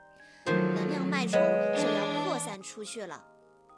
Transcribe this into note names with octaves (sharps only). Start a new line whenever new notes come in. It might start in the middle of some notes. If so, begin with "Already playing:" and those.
D#3 F3 F#3 A3 C5
G#3 B3 C#5 D#5
E3 D4